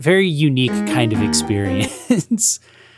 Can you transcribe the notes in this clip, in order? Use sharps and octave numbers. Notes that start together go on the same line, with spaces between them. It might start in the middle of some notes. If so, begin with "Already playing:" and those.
G#3
D#4
D#2
G5
C4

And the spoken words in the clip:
very unique kind of experience